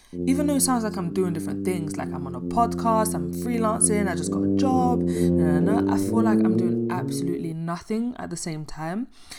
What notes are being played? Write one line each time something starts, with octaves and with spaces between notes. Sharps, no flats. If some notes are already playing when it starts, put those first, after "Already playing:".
F2
F2
G2
F2
F2
F2
G2
F2
F2
G2
A2
A#2
C#3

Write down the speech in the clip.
even though it sounds like I'm doing different things, like I'm on a podcast, I'm freelancing, I just got a job, no, no, no, I feel like I'm doing absolutely nothing at the same time.